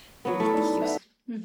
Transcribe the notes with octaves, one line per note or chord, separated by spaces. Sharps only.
F#3 B3
A3 E4
D#4 D5
B4 E5 F#5